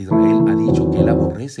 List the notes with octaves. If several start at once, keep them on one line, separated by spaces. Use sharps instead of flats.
E3 A3 E4
E3 A3 E4
E2 D#3 F#3 C4
E2 D#3 F#3 C4